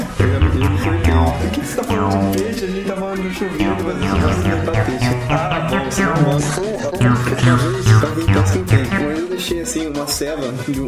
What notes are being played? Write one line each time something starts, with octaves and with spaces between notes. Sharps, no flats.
G2
E2
G2
G2
E2
G2
G2
G2
E2
G2
G2
A2
B2
D3
E3
G3
G3
E3
D3
B2
B2
A2
G2
A2
G3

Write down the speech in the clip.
Eu já, me- eu já me cortei. Por que você tá falando de peixe? A gente tá falando do chuveiro, Mas eu não gosto de limpar peixe. Ah, bom, você não gosta. Uma vez, pra quem pesca entende, uma vez eu deixei assim uma ceva de um